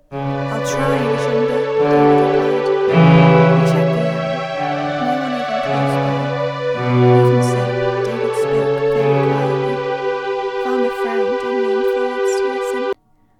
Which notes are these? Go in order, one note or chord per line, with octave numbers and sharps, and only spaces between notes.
C#3 B4 D5
C#3 A4 C#5
D3 G4 B4
C#3 E3 C#5 E5
E5 G5
D3 D5 F#5
C#5 E5
C#3 B4 D5
B2
G4 B4
A4 C#5
C#3
C#3 G4 B4